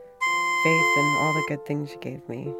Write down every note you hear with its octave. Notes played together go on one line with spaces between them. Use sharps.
C6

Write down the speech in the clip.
faith and all the good things you gave me.